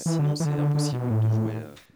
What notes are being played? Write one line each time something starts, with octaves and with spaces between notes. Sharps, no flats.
E3
D3
E3
D3
D3
D3
B2
A2